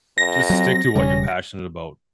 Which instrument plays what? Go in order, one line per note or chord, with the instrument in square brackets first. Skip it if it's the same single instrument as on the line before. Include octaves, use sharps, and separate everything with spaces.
[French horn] F2 [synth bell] A#6
[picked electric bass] F#3 C4
[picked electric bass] E1 C#3 G3 [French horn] C#4